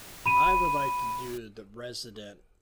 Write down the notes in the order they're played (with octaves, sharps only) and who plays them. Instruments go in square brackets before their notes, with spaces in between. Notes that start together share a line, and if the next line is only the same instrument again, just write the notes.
[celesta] B5 D#7